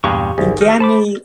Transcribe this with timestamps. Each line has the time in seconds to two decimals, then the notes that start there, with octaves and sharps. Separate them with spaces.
0.04 E2 G2 A#2 G#3 G4 C#6
0.38 G1 C2 D#3 G#4
0.61 D#4 F6
0.80 C5 A5 B5 D6